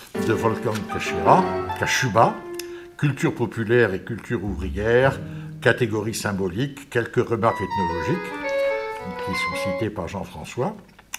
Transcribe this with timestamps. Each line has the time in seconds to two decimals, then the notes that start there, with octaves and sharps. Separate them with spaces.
0.14 B2 G3 A3
0.89 G5 D#6
1.06 D2 G#2 G4
1.26 F#2 C#3 F#4 F5 G5 A#5
1.42 F#4 E5
1.69 A5
2.23 F4
4.47 C#2
5.03 G2 D#3
7.49 B5
7.70 A#5
7.89 B4
8.13 G#4
8.31 D4
8.44 C#5
8.70 A4
8.97 B3
9.15 B4
9.33 C6
9.52 C#4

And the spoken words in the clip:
de Volkan Kashuba, culture populaire et culture ouvrière, catégorie symbolique, quelques remarques ethnologiques qui sont citées par Jean-François.